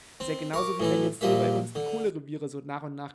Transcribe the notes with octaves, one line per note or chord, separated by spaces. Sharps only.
C4
A#4 C#6 D6
A2 E3 E4
A#1 F3 G3 A#3 E5
D3